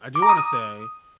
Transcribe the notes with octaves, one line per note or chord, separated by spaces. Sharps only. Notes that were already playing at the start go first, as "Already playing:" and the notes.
D6
A#5
D#6